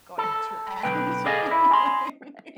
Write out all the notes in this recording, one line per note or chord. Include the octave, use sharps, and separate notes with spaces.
A4
B1 D3 B4 G5
G#4 A4 D5 D#5 F5 G#5
E4
G#5 C6